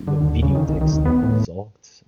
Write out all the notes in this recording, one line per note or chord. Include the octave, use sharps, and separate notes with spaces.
D3
D#2
C#3
D#3
C2
D#3
D#2
B3
A2